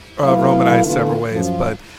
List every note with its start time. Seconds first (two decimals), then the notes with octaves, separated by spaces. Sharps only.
0.24 F#3 A3 B3 E4 A4 F5
0.86 D3 E3 A3 B3 F4
1.32 F#2 F3